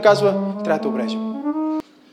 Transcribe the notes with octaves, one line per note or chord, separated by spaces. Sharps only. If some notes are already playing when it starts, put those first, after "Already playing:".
C#3
G3
G#3
A3
C#4
D4
D#4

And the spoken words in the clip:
казва, трябва да те обрежем.